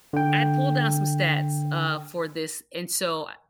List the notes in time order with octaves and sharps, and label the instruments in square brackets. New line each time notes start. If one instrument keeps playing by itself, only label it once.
[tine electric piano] D3 G5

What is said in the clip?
I pulled down some stats uh for this and so